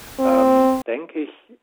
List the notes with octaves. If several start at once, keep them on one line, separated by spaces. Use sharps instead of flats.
C4